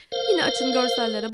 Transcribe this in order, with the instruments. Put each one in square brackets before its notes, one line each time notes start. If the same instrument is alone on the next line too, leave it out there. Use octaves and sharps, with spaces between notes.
[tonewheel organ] A#4 C5 F5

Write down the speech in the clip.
yine açın görsellere